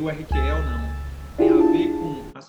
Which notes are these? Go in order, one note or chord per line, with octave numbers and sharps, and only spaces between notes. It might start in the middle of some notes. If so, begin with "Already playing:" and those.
C#2 G#5 E6 A6
D4 E4 F4 G4 G#4
A5